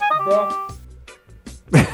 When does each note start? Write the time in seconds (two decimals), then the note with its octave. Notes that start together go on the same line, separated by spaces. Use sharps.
0.01 G#5
0.10 D#5
0.20 G4